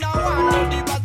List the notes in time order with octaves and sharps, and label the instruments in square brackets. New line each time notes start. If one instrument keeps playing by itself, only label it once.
[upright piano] A#2 [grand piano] D#5 D#6
[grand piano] D5 D6
[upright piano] F3 [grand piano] B4 B5
[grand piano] F#5 F#6
[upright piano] F3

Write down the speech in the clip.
I want no divas,